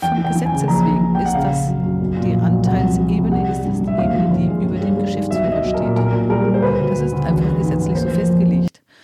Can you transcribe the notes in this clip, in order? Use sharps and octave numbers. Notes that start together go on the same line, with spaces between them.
E3 G5
E3
G5
E3
G#5
C#3
A#1 A#5
A#1
A#1
A#1 G5
F#5
C#3 F5
C#3
F#2
F#2
B1
A#2
F3
B1
C2 F#5
F3
F3
C3
G3 F#5
G3
G2
G2
E5
D#2 F5
F3
D#2
G#3
G2
G3
G3
D#3
B1 E5
B1 D#5
B1
A#4
A#2
B1 A#4
A#2
G3 A#4
G3
C5
D2 B4
D2
D2
D2
A1
A1
G#2
A1
A#3 C5
F3
F2
A#3